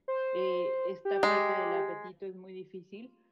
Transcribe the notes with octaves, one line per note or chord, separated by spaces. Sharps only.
C5
G4
G#3